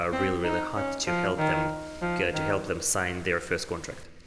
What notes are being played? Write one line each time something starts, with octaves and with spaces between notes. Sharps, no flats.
C4
D#4
C#4
F3
D#3
F3
D#3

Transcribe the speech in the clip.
really, really hard to help them to help them sign their first contract.